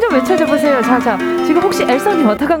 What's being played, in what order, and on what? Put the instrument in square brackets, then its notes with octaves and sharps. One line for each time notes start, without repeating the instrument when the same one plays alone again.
[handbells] B3 [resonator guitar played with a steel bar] C4
[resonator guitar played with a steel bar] D#4
D#4
A3
[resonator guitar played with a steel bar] F#3 [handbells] C4
[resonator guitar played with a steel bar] F#3
[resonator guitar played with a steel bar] A3 [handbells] F4
[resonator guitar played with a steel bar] C4
[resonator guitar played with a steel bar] G3 [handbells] F4
[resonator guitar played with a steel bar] C4
G3
C4